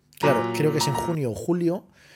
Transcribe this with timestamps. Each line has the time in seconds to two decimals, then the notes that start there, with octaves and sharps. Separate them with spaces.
0.23 A#2 F#3 A#5
0.81 A#5
0.95 A#5